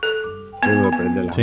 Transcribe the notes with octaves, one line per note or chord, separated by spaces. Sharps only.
A4
B3
B3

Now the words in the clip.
Tengo que prender las Sí.